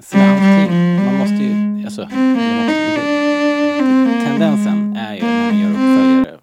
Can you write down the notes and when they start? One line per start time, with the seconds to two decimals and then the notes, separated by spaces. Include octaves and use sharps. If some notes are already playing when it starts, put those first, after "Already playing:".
0.13 G3
0.42 G3
0.70 F3
0.97 G3
1.26 G#3
2.11 C4
2.39 A#3
2.67 D#4
2.96 D4
3.80 C4
4.09 A#3
4.37 G#3
5.21 A#3
5.50 G#3
5.78 C4